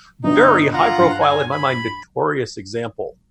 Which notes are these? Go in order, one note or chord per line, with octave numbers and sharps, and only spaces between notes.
G1 D4 D#4 B4
F4 F#5 A#5
G2
G#5
B5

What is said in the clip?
very high profile, in my mind, notorious example